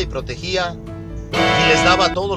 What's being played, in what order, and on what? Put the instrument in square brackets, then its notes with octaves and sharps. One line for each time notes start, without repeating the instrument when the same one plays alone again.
[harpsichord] G2 F3 [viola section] E4 [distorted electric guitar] A4 C#5 [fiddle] F#5